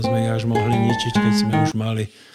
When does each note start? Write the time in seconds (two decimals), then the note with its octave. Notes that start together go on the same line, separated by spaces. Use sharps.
0.04 C4
0.55 G#4
0.73 G3
0.89 A5
1.15 G#3
1.53 D#3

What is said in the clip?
sme ich až mohli ničiť, keď sme už mali